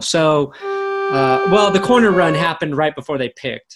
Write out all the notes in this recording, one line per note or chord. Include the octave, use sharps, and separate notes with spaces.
G4
C#5